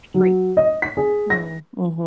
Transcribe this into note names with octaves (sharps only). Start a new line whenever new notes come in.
F#3
D#5
B6
G#4
A#6